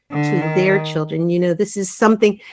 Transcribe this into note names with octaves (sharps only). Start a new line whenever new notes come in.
D3
D#3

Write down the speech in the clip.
to their children. You know, this is something